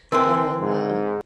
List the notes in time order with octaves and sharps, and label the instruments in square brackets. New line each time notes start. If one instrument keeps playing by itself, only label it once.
[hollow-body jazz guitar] D3 E3 C4 [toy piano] A#4
[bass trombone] G#2